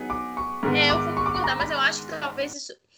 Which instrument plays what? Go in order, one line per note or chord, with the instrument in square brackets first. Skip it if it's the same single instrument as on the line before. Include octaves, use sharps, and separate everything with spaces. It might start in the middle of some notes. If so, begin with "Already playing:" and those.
Already playing: [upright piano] F#3 B3 D#4 G#4
[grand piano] D6
C#6
[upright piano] G#2 D#3 G#3 B3
[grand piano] D6
C#6
D6
C#6
A#5
B5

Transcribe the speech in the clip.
É, eu vou concordar, mas eu acho que talvez isso.